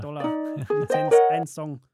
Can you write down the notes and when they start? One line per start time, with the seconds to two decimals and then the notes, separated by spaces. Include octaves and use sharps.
0.20 D#4 D5
0.70 G#4
0.90 C5 D#5 G5
1.11 A#4 C#5 D#5 F#5